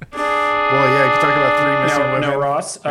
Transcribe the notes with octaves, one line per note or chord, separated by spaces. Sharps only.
D4 G#4